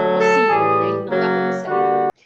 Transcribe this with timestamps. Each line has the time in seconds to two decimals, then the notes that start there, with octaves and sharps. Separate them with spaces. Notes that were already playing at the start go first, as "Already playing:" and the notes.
Already playing: D3 F#3 A3
0.19 A4
0.49 A2 E3 G3 G#4
1.08 C#3 F#3 A#3
1.68 D3 G3 A#3 F#4